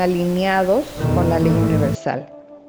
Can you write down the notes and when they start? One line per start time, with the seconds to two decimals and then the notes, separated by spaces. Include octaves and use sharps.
0.97 F2 B2 D#3
1.40 A1 D#2 G#2 E3 A3 A#3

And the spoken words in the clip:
alineados con la ley universal.